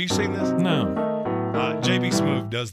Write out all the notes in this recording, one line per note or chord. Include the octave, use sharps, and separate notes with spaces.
G2 D#3 F#3 C4
C3 F#3 C4 D#4
D#3 G3 C4 D#4
D#3 A3 D#4
A2 F#3 B3
D#3 A3 E4
B2 F#3 B3
A2 E3 G3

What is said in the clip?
you seen this? No. Uh, JB Smoove does